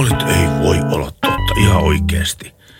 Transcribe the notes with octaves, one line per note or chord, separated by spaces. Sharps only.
C#3 A3 B4
C#4 C5
F#1 B5
E2 G3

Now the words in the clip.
olin, että ei voi olla totta, ihan oikeasti.